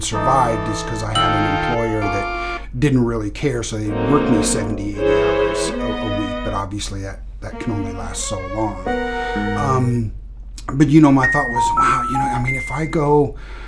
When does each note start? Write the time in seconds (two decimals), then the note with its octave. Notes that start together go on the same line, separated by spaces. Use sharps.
0.13 E3 D4 D#4 A4 D#5
1.15 D#3 F4 A4 F5 G5 E6 F#7
2.02 A#3 C#4 F4 C#5 D6
3.88 D3 F#3 A#3 C4 D#4
4.96 E3 G#4 C5 C#5
5.72 B3 D#5
7.53 A#3
8.20 C#5
8.86 B3 A#4 F#5
9.36 G#2
11.23 A#6
11.56 A#5
11.77 E6
12.15 G#5
12.47 C7